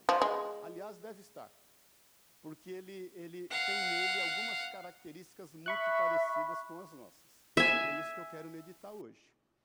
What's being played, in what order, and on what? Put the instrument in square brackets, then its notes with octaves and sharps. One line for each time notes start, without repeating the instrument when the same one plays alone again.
[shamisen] F3
G#3
[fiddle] F5 F#5
[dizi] E5 [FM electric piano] B5 C#6 F#6
[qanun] E5 G#5